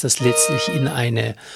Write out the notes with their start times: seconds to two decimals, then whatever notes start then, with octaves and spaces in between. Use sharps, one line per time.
0.20 A#4 D#5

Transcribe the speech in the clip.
das letztlich in eine